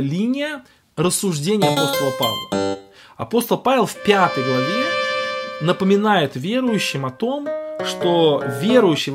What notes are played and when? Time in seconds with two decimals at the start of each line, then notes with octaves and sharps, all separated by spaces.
1.62 D3
1.77 C#4
1.93 C5
2.23 C6
2.52 G2
3.97 C5 D5
6.67 C5
7.46 D#4
7.79 F#3
8.01 D3
8.41 C#3
8.69 A3